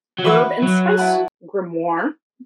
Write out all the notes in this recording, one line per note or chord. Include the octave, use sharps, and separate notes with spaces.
F#3
E3 F#4 B4 E5 B5
F#3
E4 B4 F#5 A5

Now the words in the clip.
herb and spice grimoire.